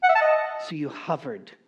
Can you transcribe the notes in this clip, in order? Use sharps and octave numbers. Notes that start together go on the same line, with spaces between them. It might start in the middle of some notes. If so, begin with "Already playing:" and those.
F#5
E5
A5
D#5